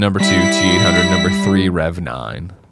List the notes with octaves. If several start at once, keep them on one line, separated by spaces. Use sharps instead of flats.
G3 E4 B6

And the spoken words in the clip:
Number two, T eight hundred. Number three, Rev Nine.